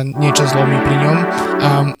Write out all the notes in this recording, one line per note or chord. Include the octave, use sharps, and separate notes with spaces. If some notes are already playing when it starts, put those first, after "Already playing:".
F#3 A3 D4 E4 F#4 G4